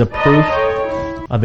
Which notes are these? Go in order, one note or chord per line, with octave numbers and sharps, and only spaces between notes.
B4 D5 D#5 A5 A#5 C6
A4 C#5 G5
E4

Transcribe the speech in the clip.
a proof of